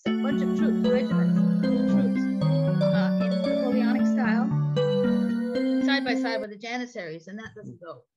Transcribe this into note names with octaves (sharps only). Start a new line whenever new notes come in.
A3 F#4
F#3
A3
G#3 B4
F3
G#3
C4 C5
G3
C4
D#3 C#5
F#3
D5
F#3
A3 D5
C#5
C#4 D5
A3
A3
F#3
D3
G3 B4
A#3
A#3
C4 C5
C4
C4